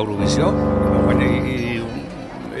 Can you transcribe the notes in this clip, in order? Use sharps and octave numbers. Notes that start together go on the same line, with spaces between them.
G1 D2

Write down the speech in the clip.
Eurovisió, va guanyar, i, i,